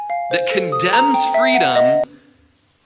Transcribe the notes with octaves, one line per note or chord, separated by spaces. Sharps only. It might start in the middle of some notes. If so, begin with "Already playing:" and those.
Already playing: G#5
F5
C5
A4
D#6
A#5
G5
E5
F#5
D#5